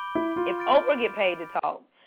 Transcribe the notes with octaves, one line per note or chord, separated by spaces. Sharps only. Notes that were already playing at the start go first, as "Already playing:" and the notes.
Already playing: B5 D6 G6 D7 G7
E4
F4
B5 F6 A6 D7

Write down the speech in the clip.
if Oprah get paid to talk,